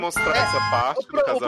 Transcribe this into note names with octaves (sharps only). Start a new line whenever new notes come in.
A3 B3 F6 C7
G#2 G#5 C6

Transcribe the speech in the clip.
mostrar É, essa parte O, do pro- o casamento.